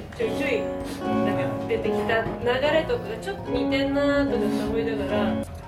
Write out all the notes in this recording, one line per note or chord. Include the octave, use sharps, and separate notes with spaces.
B2 F#3 C#4
A2 F#3 C#4 F#4
B2 G#3 B3 F4 G#4
F3 B3 F#4
C#3 F#3 C#4 G#4 B4
D2 C#3 G#3 B3
A2 F#3 C#4 F#4 B4